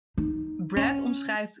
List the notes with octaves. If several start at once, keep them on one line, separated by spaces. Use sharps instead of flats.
D#4
C#4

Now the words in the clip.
Brad omschrijft